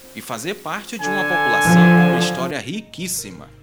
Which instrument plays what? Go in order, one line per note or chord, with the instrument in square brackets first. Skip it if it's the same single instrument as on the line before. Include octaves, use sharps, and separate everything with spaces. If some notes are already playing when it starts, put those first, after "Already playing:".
[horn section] D3 G#5
[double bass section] F3